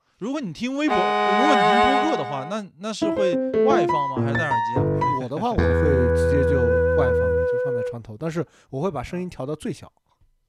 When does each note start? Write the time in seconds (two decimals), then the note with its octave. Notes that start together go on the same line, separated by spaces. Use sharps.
0.88 G#3 F#5
3.02 E4
3.16 C5
3.33 C4
3.54 A3
3.70 F4
3.89 B5
4.16 A#2
4.35 A6
4.51 A#5
4.76 G1
5.01 B5
5.58 E2 B4